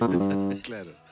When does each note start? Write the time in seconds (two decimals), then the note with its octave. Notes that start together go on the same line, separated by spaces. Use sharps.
0.01 A#2
0.07 F#2
0.13 F2
0.19 G2